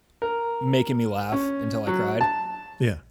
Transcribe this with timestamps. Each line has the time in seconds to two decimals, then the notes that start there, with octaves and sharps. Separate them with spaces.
0.22 A#4
1.32 C#4
1.87 F#3
2.21 A5